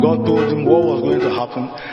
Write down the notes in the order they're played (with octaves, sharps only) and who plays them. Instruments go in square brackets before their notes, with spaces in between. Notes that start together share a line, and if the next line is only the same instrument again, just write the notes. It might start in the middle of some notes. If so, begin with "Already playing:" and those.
Already playing: [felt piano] A2 B3
A4
F4
F#4